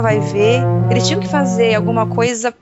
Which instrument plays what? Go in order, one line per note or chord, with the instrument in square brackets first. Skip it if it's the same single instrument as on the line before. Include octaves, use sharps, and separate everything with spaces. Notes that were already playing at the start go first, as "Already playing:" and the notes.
Already playing: [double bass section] A#2
D3
F3
F#3
A#2 F#3
F3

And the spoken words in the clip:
vai ver. Eles tinham que fazer alguma coisa